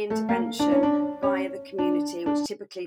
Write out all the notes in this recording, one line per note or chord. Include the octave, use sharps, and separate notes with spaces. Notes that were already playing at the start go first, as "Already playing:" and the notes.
A3
A#3
D4
C#4
D4
C#4
D4
D4